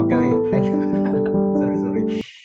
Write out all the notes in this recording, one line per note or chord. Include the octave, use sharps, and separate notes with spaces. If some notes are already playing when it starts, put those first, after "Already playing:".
Already playing: A2 E3 G3 B3
B3
A4
G3
D4
G3
A4
G3
D4
G3
A3